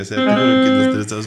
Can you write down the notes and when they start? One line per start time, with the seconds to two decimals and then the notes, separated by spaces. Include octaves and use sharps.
0.17 C4
0.26 G#3
0.36 C4